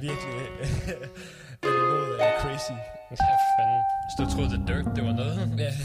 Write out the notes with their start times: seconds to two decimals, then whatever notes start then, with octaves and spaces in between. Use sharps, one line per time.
0.08 F#3
1.63 F4 G#4 C5
2.19 D#5 F#5 A5
3.20 G5
4.19 D1 C2 G2 C#4
4.65 F#1 D#2 F3
4.86 G#2 A#3
5.18 A2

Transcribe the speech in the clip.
virkelig øh, er niveauet af crazy. Ja, for fanden. Hvis du troede, det dirt, det var noget. Ja.